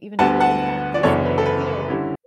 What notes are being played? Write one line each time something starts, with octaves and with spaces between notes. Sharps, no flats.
D2 D3 G3 B3 F#5 A5
F#5 A5
D5
F#1 F#2 E3 B3 D4 A4 C#5
B4
A4
B4
D3 G3 C#4 E4